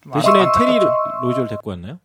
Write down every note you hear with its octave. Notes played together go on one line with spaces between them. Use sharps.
D#5 E5 C6 C#6 E6